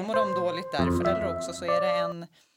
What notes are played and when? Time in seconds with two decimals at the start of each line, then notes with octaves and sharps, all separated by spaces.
0.14 C5
0.79 F2
1.05 E5
1.68 D5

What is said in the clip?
mår de dåligt därför. Eller också så är det en